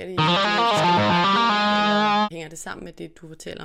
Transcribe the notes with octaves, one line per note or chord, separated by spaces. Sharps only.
D#3
F3
G3
G#3
A#3
G#3
D#3
F3
G#2
F3
G3
A#3
G#3